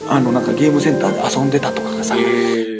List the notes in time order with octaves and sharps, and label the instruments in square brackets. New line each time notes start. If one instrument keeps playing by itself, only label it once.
[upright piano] D#3 [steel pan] A4
[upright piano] F3
[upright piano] G3 [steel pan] C5
[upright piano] F3
[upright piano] D#3 [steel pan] C5
[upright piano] F3
[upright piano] G3 [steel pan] C5
[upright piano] G3
A3
[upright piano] G3 [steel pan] C6
[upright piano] A3
[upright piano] G3 [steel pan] C5
[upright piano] A3
[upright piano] A#3 [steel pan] C5
[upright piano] A3
[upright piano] A3 [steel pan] C6
[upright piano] A#3
[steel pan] G4
G4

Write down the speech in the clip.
あのなんかゲームセンターで遊んでたとかがさ、ええ。